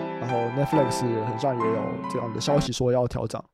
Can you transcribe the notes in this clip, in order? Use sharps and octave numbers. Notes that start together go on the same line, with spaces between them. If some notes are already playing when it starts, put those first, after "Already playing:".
Already playing: E3 G3 C4 E4 A5
G5
E3 G3 C4 E4 A5
C3 F#3 A3 C6
B5
C3 F#3 A3 G5